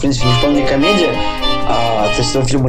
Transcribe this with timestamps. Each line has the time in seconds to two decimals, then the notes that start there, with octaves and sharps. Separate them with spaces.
0.20 D4 F4 G#4 D5
0.51 C4 G4
0.81 C4 D#4 G#4 D#5
1.12 C4 D#4 G#4
1.42 D4 G4 D5
1.73 A#3 D#4 G#4 D5
2.03 D4 G#4 D#5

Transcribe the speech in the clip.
принципе, не вполне комедия. А, то есть этому фильму